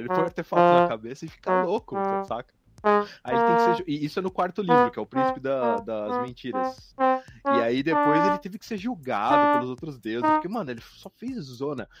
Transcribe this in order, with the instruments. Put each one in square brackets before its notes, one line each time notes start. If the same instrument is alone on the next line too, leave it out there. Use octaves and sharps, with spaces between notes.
[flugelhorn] F#3
F3
F#3
G3
G#3
A#3
B3
C4
A#3
B3
C4
C4
C#4
D4
D4
D#4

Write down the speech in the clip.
Ele põe o artefato na cabeça e fica louco, saca? Aí ele tem que ser. E isso é no quarto livro, que é o Príncipe da, das Mentiras. E aí depois ele teve que ser julgado pelos outros deuses. Porque, mano, ele só fez zona.